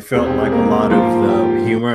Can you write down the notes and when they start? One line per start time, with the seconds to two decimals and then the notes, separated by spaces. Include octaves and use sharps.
0.13 E1 E2 C3 G#4
0.26 G4
0.39 G#4
0.52 A#3 A#4
0.90 G#2 F3 A#3 F4
1.29 G4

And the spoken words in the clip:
felt like a lot of the humor